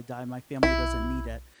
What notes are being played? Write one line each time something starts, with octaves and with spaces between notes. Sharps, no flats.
B1 E4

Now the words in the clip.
die. My family doesn't need it.